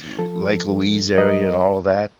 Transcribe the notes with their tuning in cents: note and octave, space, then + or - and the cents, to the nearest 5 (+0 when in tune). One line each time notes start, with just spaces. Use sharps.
F3 +0 A4 +0
F#3 +15 A#4 +5 D#5 +0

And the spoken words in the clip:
Lake Louise area and all of that.